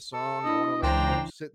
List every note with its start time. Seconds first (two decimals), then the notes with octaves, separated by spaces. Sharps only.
0.14 A4
0.44 D4 E4 D#5 B5
0.83 C#2 E3 D4 C5 G5 A#5